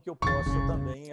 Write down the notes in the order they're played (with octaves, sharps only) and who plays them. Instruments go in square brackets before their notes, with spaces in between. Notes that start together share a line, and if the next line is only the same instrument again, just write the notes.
[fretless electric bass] E1 A#1 D#3 [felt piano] C#6 A6
[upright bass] F#1 C2 [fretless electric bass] C#3
[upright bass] F2 B2